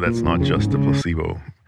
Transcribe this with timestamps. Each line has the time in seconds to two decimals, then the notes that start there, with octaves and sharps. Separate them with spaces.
0.06 A#2
0.26 F2
0.41 C#3
0.56 G#2
0.72 C#3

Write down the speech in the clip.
that's not just a placebo?"